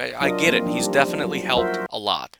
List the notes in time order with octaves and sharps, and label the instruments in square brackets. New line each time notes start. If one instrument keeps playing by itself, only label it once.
[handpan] F#3 D4 F4 A#4 D#5
F3 A#3 C4
F3 D4 D#4
G3
F#3
F4 F#4 A#4 C5 E5